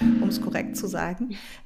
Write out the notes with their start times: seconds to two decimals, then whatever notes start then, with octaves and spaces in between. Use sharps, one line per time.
0.01 G#3 A#3 C4 D#4